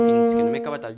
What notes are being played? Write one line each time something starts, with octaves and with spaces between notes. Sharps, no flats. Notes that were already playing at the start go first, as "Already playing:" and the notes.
Already playing: A#3